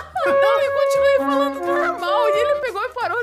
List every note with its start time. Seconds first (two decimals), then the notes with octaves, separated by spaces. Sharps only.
0.22 C#5
0.68 C#5
1.19 C#4
1.60 F4
2.07 D5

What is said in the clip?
Não, e continuei falando normal. E ele pegou e parou.